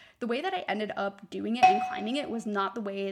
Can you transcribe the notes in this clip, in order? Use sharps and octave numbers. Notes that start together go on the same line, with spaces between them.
F#5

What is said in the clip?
the way that I ended up doing it and climbing it was not the way